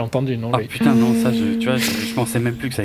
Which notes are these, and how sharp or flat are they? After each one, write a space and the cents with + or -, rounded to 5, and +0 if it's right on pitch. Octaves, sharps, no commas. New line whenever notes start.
A#3 -30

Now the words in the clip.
entendu, non Ah putain non ça je tu vois je, je pensais même plus que ça